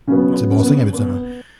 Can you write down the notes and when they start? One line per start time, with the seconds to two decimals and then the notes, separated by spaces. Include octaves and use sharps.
0.07 C#3 F#3 B3 C#4
0.51 C#4
0.59 B3
0.68 C#4
0.94 B3